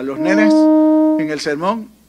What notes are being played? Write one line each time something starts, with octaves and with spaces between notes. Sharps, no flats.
D#4